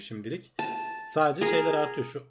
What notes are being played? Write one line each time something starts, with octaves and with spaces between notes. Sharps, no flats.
A5
G#4 A#4